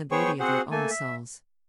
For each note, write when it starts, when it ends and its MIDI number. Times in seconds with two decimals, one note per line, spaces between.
0.11 0.31 59
0.11 0.31 68
0.11 0.31 72
0.11 0.31 73
0.11 0.31 79
0.11 0.31 85
0.40 0.61 60
0.40 0.61 66
0.40 0.61 68
0.40 0.61 72
0.40 0.61 78
0.71 0.90 57
0.71 0.90 58
0.71 0.90 69
0.71 0.90 80
0.90 1.15 76